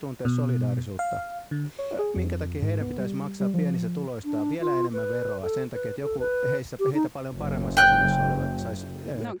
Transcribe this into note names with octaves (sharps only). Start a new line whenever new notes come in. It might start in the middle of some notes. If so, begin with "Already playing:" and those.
B2
F5
D3
C#5
G#4
F2
G#2
B3
G3
G3
F3
D4
F4
B4
A4
B4
A4
B4
G4
D#4
F#1
G5 F#6